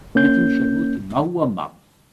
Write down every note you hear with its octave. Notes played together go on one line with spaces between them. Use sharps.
A#3 C#4 G6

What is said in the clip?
זאת אומרת, אם ישאלו אותי מה הוא אמר,